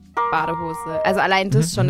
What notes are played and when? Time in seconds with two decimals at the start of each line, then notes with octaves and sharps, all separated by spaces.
0.17 A#4 C6 D6
0.91 D#5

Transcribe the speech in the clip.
Badehose. Also allein das Mhm, schon, mhm.